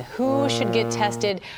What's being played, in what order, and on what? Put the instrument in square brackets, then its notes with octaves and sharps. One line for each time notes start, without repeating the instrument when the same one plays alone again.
[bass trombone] A#2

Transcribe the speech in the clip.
Who should get tested?